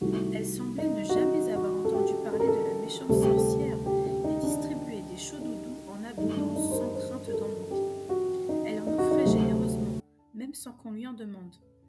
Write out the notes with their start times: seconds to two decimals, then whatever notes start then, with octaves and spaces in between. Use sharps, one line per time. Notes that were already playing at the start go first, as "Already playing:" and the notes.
0.01 C2 C3 D#3 A3 F#4
0.78 D#4
1.09 F#4
1.16 D#4
1.56 F#4
1.85 A4
1.94 G4
2.32 A4
2.40 A#4
2.47 A4
3.09 D2 C3 G3 A4
3.23 G4
3.37 A4
3.86 G4
4.06 G4
4.24 D#4
4.43 D4
5.41 D#4
6.18 G2 D#3 A3 D#4
6.37 D4
6.56 D#4
6.71 C5
6.74 A#4
6.95 C5
7.27 A#4
7.33 A4
7.71 G4
8.09 F#4
8.49 D#4
8.87 D#4
8.98 F#4
9.11 D#4
9.25 D2 C3 F#3 A3 F#4